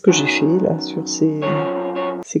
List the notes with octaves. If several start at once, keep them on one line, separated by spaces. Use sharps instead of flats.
F#2 D#3 F#3
F#2 F3 C#5
C#5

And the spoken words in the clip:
que j'ai fait là sur ces ces